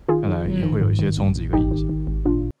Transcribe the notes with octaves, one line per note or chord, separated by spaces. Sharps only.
D#3 F4 G#4
D#3
G#1
D#3
G#2
D#3
A#1
A#1
G#1 D#4 G4
D#3
D#3
G#1
A#2 D4 F4